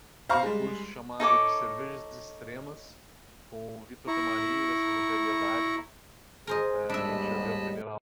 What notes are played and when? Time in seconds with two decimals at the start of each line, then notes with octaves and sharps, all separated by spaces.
0.29 C5 F5 A#5 C#6
0.43 G3 G#3
1.20 D#4 A4 C#5 D6
4.07 E4 A#5 C#6
6.47 G#4 A#4 C5 D#5
6.89 D#2 G#2 G3 D4 D#5 E5 A5 B5